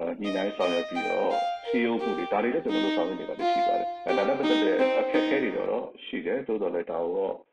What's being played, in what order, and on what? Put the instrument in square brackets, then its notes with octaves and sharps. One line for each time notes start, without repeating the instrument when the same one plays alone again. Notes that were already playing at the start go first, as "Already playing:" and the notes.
[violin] D#5
D#5
G5
F5
A#4
G4
D#4
F4
G4
D#4
C4
D#4